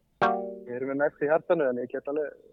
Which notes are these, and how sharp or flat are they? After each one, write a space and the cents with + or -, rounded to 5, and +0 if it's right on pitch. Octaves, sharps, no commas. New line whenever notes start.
G3 +0 A#3 +0 F#4 +0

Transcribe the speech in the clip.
við erum með nægt í hærtanu en ég get alveg,